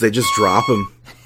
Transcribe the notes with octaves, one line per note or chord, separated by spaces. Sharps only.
C#6